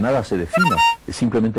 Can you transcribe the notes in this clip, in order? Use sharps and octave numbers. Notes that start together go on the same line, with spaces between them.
E5
F6
A#5
E6
A#5